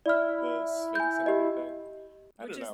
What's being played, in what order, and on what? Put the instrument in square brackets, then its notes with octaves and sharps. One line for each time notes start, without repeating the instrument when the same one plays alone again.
[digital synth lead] E4 [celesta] D5 F6
[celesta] G#5 G6
G4 D#5